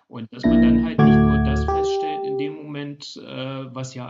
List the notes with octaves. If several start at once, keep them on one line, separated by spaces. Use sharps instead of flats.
A#1 A#2 A#3 D4 E4 A#6
D2 A2 A3 F#4 D6 G#6
G4